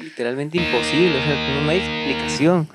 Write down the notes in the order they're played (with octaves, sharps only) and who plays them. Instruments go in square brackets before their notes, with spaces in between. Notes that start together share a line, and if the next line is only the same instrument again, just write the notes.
[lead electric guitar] A#3 D#4